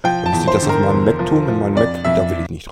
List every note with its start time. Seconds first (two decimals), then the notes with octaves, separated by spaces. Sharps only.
0.04 F3 G5
0.26 A5
0.33 E2
0.47 C5
0.62 D3
0.69 A#4
0.90 E2
1.19 F3
1.48 F3
1.76 F2 D5
2.05 F2 E5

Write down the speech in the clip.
dann müsste ich das auf meinem Mac tun und mein Mac, da will ich nicht